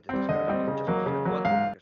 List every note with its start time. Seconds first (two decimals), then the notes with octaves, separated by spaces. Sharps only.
0.09 G3 C4
0.29 D3 D#5
0.48 G3 C4
0.67 C#3
0.87 F#3 A#3
1.06 C#3
1.25 F#3 A#3
1.45 G#2 F5